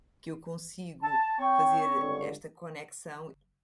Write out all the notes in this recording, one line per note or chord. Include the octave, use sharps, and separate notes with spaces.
A5
C4 C#5 G5 C#6
C#2 G2 D3